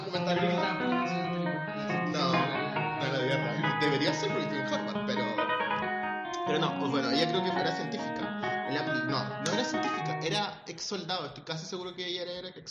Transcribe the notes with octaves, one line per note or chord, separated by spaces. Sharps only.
F3
F3
D#4
B3
F4
F3 F#4
F3
D#4
G#3
F3 F#4
F3
D#4 F4 G#4
G#3 F#4
D#3 F#4 A#4
D#3
D#4
G#3
D#3 G#4 B4
D#3
D#4
G#3
D#4
G#3
G#3
D#4
D#4 B4 D#5
B4 D#5
G#3 A#4 C#5
G#4 B4
G#3 F#4
D#4
F4
F#3
C#4
A#3
F4
F#3
F4
C#4 F#4
A#3
D#4
G#3
G#3 F#4
D#4
D#4
G#3
G#3
D#4
D#4 F#4
G#4
D#3 F#4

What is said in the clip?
comentar. Yo que estaba preguntando si la Natalie Portman era científica No, como en la vida real. no en la vida real. Debería ser porque estoy en Harvard, pero. Pero no, bueno, ella creo que era científica. En la peli, no, no era científica, era ex soldado. Estoy casi seguro que ella era ex